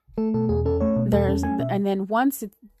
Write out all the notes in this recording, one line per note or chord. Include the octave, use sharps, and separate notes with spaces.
A3 A4
B2 A4
E2 G#4
C#4 A4
A3 C#5
B2
E2 A4
C#4
A3 G#5
B2 E5